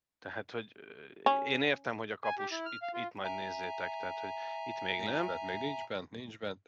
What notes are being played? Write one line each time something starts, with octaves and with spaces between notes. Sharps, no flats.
C#4
G#5
G4
E4
F6
F5
F4
E5 G#5 A#5